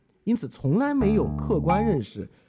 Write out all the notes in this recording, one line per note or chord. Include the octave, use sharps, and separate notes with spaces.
D2
G#5